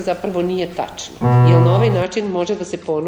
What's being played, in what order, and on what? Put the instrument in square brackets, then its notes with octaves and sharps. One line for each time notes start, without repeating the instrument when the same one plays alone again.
[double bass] B2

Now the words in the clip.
zapravo nije tačno. Jer na ovaj način može da se